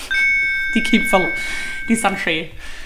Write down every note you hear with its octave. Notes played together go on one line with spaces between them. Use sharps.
G6 C#7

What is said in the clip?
Die Kipferl, die sind schön.